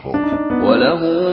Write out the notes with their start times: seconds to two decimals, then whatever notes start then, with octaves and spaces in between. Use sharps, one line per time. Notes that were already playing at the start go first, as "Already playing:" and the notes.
0.14 D4
0.23 D#4
0.32 D4
0.50 B3
0.69 C4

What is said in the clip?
ہو۔ وَلَهُ